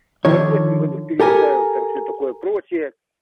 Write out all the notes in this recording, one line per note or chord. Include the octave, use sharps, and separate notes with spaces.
D3 D#3 F3 C#5
G4 A4 A#4 G#5